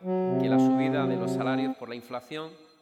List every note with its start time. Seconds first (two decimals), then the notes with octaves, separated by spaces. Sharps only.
0.03 F#3
0.27 C3
0.50 C4
0.73 C3
0.96 F#3
1.19 C3
1.42 C4